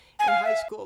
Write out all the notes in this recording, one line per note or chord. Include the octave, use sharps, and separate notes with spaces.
G#5
F5
E5